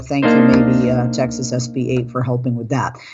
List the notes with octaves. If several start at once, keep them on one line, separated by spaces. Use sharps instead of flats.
A#3 D4 D#4 C5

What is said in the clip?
Thank you, maybe uh, Texas SB 8 for helping with that.